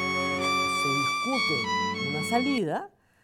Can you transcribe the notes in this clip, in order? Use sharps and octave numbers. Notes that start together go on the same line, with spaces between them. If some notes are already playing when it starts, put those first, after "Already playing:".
Already playing: F#2 C#3 F#3 C#6
D6
G2 F#3 A3 C#6
B5
C#6